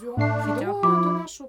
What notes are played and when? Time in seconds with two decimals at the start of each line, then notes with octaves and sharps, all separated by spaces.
0.17 A2 A3 D4 C7
0.83 F3 E4 D6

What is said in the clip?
Ждем. сетях. До, до нашего